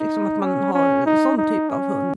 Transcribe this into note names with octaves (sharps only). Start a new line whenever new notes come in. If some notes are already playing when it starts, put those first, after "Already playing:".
Already playing: D#4
C#4
C#4
D#4
D#4
C#4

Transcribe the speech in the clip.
Liksom att man har en sån typ av hund